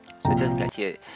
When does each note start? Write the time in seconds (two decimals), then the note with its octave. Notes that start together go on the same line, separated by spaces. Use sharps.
0.25 C2 A#2 F3 G5 A#5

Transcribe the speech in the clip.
所以真的很感谢